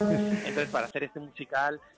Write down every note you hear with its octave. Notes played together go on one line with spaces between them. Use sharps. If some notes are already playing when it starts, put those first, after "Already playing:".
G#3